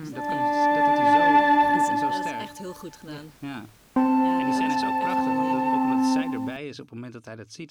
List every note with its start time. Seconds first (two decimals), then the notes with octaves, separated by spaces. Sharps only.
0.17 D4 A5
3.96 C4 A5